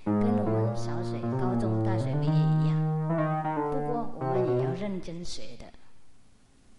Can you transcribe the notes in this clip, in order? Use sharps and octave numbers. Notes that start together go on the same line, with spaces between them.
G#2
A2
A#2
A#2
C3
B2
A#2
A2
C3
D3
D#3
E3
D#3
D#3
D3
C3
B2
B2
C3